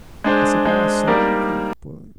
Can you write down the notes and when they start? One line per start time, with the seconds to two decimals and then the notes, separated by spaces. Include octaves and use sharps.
0.24 G#3 D4 G#4 C5
0.65 G#3 D4 G#4 C5
1.07 G3 A#3 D#4 A#4 D5